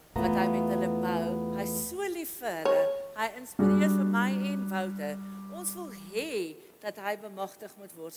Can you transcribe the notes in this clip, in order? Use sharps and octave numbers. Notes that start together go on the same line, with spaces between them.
E2 A3 B3 E4 F4 A#5
C#5
G3 D4 F#4 G#4